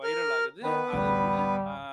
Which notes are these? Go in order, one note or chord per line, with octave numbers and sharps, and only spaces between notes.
A#4 F6
D#3 B3 B4
A1 D2 G3